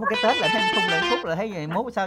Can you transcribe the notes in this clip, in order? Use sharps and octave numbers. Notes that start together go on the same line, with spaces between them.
B4
B4
A4
A4
A4
G4
F4